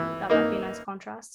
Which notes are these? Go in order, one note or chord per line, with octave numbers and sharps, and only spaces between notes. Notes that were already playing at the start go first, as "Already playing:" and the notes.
Already playing: E3
A#3 D#4